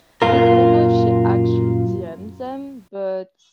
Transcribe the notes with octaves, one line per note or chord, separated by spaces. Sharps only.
F#2 A#2 F4 A#4